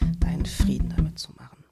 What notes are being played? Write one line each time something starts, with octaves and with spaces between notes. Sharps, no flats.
E3
F3
F#3
G3
F3
D#3